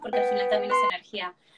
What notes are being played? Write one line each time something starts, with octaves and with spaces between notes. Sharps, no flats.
B3 G5
B4 C6 C7